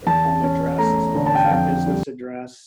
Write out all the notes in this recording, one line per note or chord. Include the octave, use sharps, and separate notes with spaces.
E2 A5
C#4
A3 A#5
D3
A5
G5
F5
F2 G5
G3